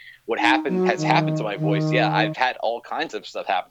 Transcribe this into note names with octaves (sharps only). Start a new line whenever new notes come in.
D#4
F#3
D#3
D#3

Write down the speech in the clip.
what happened has happened to my voice, yeah, I've had all kinds of stuff happen